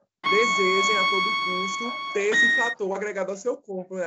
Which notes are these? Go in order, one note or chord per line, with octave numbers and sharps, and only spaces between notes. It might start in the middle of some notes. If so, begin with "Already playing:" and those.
C#6
A#6